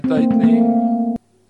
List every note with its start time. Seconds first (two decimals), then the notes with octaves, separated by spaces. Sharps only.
0.04 C4
0.17 A#3
0.31 A3
0.44 A#3